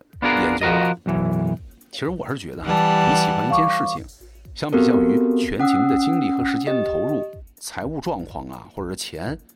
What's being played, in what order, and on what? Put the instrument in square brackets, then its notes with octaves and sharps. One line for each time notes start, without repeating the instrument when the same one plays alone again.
[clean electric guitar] B3 D4 F4 G#4 A#4
F3 F#4 A#4 D#5
B1 F#2 E3
[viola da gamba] E3 G3 [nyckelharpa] F#5 A5
[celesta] F5 C#6 D6
[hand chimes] B3 C4 F#4 G4 A4 A#4
C#4 F#5 D#6 E6
G4 D#5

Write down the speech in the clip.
研究了。其实我是觉得哈，你喜欢一件事情，相比较于全情的精力和时间的投入，财务状况啊，或者是钱，